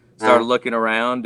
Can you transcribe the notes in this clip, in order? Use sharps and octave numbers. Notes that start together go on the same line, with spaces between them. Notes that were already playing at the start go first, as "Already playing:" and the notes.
A2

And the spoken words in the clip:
started looking around.